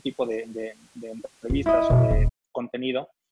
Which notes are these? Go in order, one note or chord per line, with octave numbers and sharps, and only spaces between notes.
F4
E4 D#5
B2
D#1